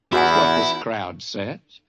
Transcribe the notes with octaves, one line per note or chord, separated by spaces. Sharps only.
E2 E4 F#4 F#5 G#5